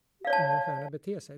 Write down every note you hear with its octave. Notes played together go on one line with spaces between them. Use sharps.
C#5 D5 F5 A5